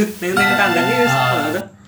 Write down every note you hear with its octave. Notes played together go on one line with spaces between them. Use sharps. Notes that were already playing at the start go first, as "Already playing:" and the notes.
F5 F#5 A5 F6 B6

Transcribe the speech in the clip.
ning ning Liga tandang iki dua. wis Ah. ngono to.